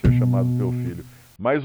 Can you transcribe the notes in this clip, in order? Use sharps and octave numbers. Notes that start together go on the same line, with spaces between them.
B2